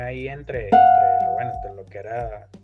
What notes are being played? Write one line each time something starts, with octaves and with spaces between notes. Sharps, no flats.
F5 F#5